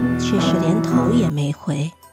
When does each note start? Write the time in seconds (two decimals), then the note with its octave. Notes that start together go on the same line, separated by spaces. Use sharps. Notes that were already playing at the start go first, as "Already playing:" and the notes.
Already playing: E2 B2 A6
0.37 F#2 E3
0.91 E2 B2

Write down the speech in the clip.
却是连头也没回，